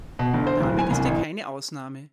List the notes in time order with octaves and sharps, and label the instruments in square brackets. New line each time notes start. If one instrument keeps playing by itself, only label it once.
[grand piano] B2
G1
C5
D1
G#5
C2
A1